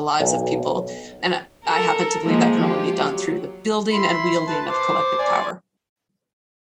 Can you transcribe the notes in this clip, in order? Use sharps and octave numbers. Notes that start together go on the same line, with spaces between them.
B1
A4 A#4
F3 G#3 A#3
F4 G4
F#3
E4 B5 C6
B4 A5
C5 D6
D5 G#5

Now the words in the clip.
lives of people. And I happen to believe that can only be done through the building and wielding of collective power.